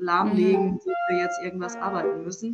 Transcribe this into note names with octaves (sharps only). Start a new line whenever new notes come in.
G#4 G5 A5
F5
A#3
G4 B4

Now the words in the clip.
lahmlegen, mhm. die für jetzt irgendwas arbeiten müssen.